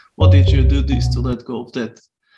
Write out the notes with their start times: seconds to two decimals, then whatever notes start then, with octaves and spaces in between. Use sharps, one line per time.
0.21 F#2
0.48 C2
0.92 B2